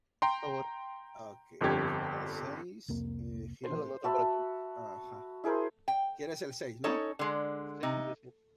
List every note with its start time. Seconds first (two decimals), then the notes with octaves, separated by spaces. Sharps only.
0.22 G5 A#5 C6
1.61 G1 F2 D3 G4 G#6
2.88 C2 F2 A#3
3.64 C5
4.04 F#4 E5 A5 B5
5.44 E4 G#4 A#4 C5
5.88 G5
6.84 C#4 D#4 A4 C#5
7.19 D3 G#3
7.83 C3 D#4